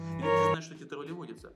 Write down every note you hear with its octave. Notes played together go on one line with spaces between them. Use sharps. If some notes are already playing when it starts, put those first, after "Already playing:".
Already playing: G2 E3
A#4 C#5